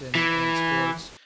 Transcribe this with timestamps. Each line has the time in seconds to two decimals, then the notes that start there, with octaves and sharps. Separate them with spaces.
0.15 E3